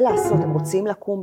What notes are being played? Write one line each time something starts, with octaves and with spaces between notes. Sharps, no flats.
G#4
F#4
F4
E3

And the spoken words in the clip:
לעשות, הם רוצים לקום